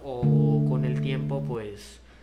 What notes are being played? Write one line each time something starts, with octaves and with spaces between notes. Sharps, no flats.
D3 A3